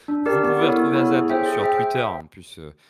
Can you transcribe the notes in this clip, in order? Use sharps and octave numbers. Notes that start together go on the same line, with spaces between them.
D4
G4 A#4 D5
B3
E4 A4 C#5
B3
E4 A4 C#5
G#4
C5 E5 G5
G#4
C5 E5 G5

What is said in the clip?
Vous pouvez retrouver Azad sur Twitter, en plus euh,